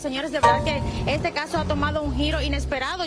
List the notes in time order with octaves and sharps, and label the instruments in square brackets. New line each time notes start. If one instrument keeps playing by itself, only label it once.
[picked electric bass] F1 D2 A#2 [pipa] A#4 D5 A#5
[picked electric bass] E1 F2 F#3
C2